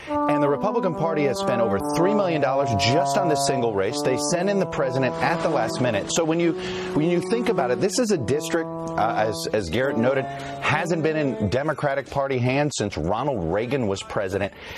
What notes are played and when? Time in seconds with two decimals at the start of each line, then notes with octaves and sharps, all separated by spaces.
0.08 D4
0.50 B3
0.93 G3
1.36 G3
1.78 D3
2.20 C#3
3.90 D3
4.31 E3
6.43 F#3
8.13 E3
9.82 D3
10.10 C#3
10.39 C#3
10.67 G3
11.09 A3